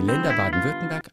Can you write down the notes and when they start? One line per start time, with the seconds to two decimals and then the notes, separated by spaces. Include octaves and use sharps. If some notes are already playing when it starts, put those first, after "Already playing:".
Already playing: D3 G3 B3 D#4
0.08 C4
0.30 E4
0.53 F4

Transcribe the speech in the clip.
Länder Baden-Württemberg,